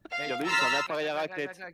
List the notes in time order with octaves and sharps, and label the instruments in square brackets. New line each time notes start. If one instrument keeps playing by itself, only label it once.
[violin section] F5
A#5 C6 E6 F6 A6 B6